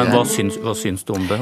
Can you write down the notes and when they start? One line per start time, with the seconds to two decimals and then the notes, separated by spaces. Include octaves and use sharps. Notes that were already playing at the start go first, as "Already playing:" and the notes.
Already playing: B3
0.09 D3 F#3
0.19 G#3
0.28 A3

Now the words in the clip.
Men hva syns, hva syns du om det?